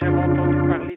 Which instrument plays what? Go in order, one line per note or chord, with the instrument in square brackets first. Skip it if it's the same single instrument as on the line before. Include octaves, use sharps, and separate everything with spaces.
[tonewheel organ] F2 C#3 D4 F4